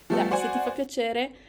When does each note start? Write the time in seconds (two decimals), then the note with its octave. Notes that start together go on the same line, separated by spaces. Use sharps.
0.10 F3 G3 A3 B3 A4
0.31 F#4 C5 D5 F#5 G#5